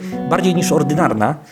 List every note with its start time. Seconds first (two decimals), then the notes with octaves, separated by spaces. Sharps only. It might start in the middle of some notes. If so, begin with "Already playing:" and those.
Already playing: F#3
0.12 B3
0.54 F#3
0.97 E4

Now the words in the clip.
bardziej niż ordynarna,